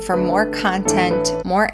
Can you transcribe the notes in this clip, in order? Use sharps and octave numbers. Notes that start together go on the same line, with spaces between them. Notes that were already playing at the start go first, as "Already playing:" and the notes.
Already playing: A3 A4
D3 A3 D4 B4
A2 E3 D4 A4
B4